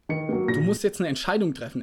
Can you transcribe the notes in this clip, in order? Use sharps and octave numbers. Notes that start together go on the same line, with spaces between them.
D#3 C#7
F#3 A#3
A#2 A#6